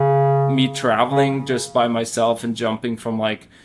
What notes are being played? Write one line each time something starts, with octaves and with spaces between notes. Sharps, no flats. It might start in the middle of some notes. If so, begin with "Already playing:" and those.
Already playing: C#3
C#3